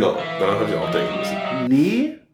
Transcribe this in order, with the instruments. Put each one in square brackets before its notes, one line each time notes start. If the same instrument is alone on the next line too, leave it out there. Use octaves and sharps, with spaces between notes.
[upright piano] F5
[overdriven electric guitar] E3 [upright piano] E5
[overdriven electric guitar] F3 [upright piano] D#5
[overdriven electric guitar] F#3
F#3
[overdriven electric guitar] G3 [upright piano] D#5
[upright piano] F5
E5
[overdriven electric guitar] G3
[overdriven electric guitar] F#3 [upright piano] D#5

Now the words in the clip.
genau, daran habe ich auch denken müssen. Nee,